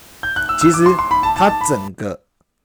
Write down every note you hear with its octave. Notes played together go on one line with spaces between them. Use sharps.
G6
F#6
E6
E6
D6
C6
C6
B5
A5
A5
A5
B5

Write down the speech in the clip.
其实它整个